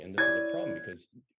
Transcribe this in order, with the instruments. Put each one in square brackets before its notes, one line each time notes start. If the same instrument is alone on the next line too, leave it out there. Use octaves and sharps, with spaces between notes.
[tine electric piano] E4 C#5 D5 [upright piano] G#6